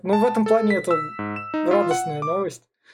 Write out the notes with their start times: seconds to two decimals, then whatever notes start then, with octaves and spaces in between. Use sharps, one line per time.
0.13 A5
0.46 A4
0.70 B6
0.91 E6
1.19 G#2
1.36 E7
1.54 D#4
1.71 F4
1.91 F#5
2.22 D6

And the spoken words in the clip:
Ну, в этом плане это радостная новость.